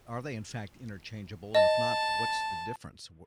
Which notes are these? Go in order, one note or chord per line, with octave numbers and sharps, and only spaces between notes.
D#5 A5